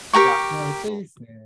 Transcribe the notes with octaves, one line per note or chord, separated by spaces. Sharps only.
G4 A#4 G5 C#6